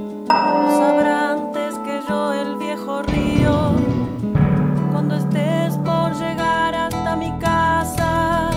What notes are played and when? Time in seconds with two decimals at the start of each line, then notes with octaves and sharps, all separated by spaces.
0.30 F#3 C4 D4 A#5
3.07 F#1 D2 C#3
3.35 A#2 C#4
3.52 F2 A2 E3
3.75 B3 C#4
3.88 G2 A#2
4.35 D3 F#3 A3 B3